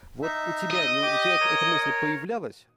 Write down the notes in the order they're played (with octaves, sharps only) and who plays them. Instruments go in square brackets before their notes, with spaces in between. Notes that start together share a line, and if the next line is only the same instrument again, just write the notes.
[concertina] D#4 E5
[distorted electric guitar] D#5
[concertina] G4 D6
A#4 C#5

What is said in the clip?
Вот у тебя, у тебя эта мысль появлялась?